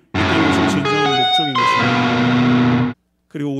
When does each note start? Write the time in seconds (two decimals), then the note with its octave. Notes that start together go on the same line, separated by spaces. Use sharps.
0.15 F#2 A2
0.85 G#4
1.06 F#5
1.56 B4 C6
1.80 B2 A#3